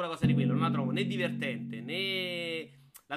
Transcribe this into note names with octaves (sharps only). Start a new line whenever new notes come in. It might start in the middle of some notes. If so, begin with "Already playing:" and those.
C#3 F#3 A#3 B3 D4